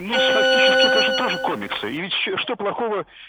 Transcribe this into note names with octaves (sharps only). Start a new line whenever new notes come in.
C4 F#6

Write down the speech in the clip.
ну, фактически это же тоже комиксы. И ведь что плохого,